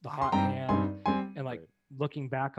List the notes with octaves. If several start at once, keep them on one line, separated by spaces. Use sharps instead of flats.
C6
G2 G3 C4 D#4 G5 A#5
G2 G3 C4 D#4 G#5 C6
G3 C4 G#5 C6